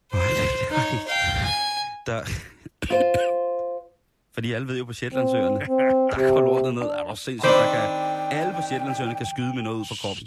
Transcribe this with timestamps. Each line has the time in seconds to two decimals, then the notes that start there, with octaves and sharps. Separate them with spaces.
0.11 C5
0.70 D#4 C#5
1.07 F5 G5
1.44 G#5
2.90 F4 C5
5.13 C4
5.68 C4
6.17 C3
6.81 D4
7.44 D#3 C4 D4 C5 G5 B5 D6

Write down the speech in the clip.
Nej, det har de ikke. Der... Fordi alle ved jo på Shetlandsøerne, der går lortet ned. Er du sindssygt? Der kan... Alle på Shetlandsøerne kan skyde med noget ud fra kroppen.